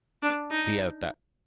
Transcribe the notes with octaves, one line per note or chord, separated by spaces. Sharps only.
D4
D#4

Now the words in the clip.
sieltä